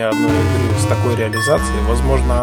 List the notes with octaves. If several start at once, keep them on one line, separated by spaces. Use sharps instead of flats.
D4
F#2 C3
G#2
C#6 A6
C2